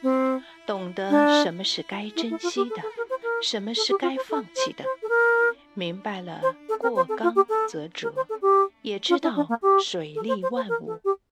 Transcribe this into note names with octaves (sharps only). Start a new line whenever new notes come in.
C4
D4
E4
E4
F4
G4
A4
A4
A#4
C5
A#4
A4
G4
F4
C5
A4
C5
C5
A4
A#4
C5
A4
A#4
C5
A4
F4
G4
A4
A#4
C5
A4
G4
F4
E4
D4
A#3
G4
A4
C5
C5
C5
A#4
A4
G4